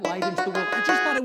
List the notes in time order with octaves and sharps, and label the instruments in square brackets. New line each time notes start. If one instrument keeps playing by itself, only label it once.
[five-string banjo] E4
F4
F#4
[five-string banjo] F4 [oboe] G#4
[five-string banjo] F#4
F#4